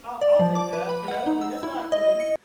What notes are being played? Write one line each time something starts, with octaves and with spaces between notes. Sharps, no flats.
D5
F3
D6
B4
B5
F#5
D#4
E6
E4
D#5
C#7